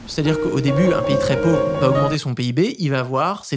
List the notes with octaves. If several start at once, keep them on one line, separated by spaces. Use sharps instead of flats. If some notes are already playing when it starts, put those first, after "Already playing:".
D#4 A#4
D#3
C#5
C5
F2 C#5
C#5
G#3 C5
A#4
D#4 C5
C#5
D#3
C#5
C#5
D#5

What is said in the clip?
C'est-à-dire qu'au début, un pays très pauvre va augmenter son PIB, il va voir ses